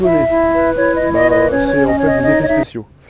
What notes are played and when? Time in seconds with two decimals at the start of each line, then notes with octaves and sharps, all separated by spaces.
0.04 E4 E5
0.28 E4
0.53 B4
0.77 E4 C#5
0.96 D#5
1.02 E4
1.14 D#5
1.26 B4
1.32 D#5
1.50 C#4 C#5
1.69 C#5
1.75 C#4
1.87 D#5
1.99 C#5
2.05 D#5
2.24 D#4 D#5
2.43 D#5
2.48 D#4 E5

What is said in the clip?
au nez. Ben, c'est en fait des effets spéciaux.